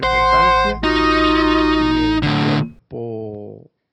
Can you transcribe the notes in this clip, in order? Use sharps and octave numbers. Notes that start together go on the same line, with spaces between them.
A1 C5 F#5 C6
D#4 F4 F#4 D#5
A2 D3